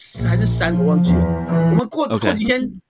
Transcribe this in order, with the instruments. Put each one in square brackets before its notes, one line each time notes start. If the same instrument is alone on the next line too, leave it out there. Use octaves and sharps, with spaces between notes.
[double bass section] A#1
F3
E2
E3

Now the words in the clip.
还是三我忘记了，我们过过几天